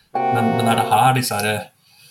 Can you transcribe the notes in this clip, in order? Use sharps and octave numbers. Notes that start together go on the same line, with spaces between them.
C3 A#3 F#4 G5